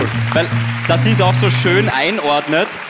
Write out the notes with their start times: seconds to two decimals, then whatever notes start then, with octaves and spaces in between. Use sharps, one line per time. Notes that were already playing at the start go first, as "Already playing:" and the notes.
Already playing: A2 D4
0.14 A#2
0.52 A#2
0.89 B2 C#4
1.26 B2
1.64 B2 C#4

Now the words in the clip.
cool. Weil das ist auch so schön einordnet